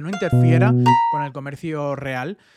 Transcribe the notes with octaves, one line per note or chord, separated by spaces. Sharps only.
F5
B2
A#5 B5